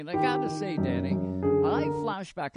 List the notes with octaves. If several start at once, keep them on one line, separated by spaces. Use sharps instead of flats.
D#3 G4
D#3
F#2
F#2
D3 G#4
D3 A#4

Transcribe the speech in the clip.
And I got to say, Danny, I flashback.